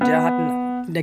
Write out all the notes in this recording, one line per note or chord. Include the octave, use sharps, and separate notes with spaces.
B3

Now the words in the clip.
der hat ein, eine